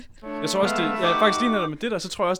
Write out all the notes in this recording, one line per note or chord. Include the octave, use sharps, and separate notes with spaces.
A3 D4 C#5
G#3 B3 B4 E5 F5
D#4 F#4 G4 D6